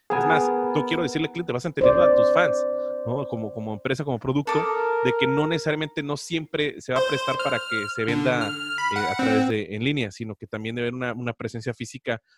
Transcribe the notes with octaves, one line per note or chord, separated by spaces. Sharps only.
B3 G#4 A#4 G#5 A5
C5 D5
A4 A#4 D6 D#6
C5
F6
D3
F6
B5
F#5
C4